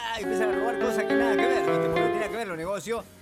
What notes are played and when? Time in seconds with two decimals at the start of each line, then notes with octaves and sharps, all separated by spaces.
0.23 C#4 F#4
0.53 C#4 G4
0.81 A3
1.10 C#4
1.39 F4
1.68 E3
1.96 F4 G#4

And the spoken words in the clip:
Y empiezan a robar cosas que nada que ver, ¿viste? Porque no tiene nada que ver los negocios